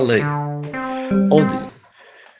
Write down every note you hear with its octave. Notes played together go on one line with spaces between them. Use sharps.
D3
C4
G3
C4